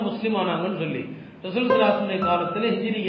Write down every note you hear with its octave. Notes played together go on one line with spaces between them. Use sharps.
C5
E6